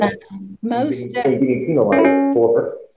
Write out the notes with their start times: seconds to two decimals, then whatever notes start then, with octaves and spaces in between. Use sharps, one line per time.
1.92 C#4
1.98 E4
2.05 C#4